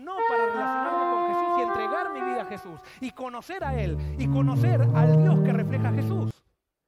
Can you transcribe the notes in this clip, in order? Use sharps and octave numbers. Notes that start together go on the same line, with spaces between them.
A#4
C4
F4
G4
F#4
D2
C#3
A#2
D#3
G3
A2